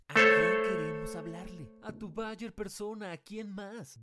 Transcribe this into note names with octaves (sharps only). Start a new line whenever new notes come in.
A3 A4 C5 C#5